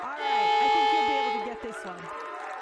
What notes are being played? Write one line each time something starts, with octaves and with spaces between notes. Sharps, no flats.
G#4 A4